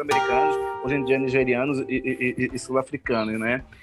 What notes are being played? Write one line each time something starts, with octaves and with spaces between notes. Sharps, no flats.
G4 A#4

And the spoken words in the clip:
americanos, hoje em dia nigerianos e, e, e sul-africanos, né?